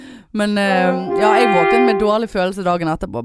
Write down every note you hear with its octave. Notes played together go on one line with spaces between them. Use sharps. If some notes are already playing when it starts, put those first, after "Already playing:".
F#2 C4
F4 G4